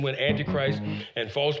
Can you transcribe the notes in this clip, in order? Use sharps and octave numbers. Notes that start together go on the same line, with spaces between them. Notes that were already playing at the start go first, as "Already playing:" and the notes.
G#1 G#2 G#3
F#2 F#3
G#2 D#3
D#3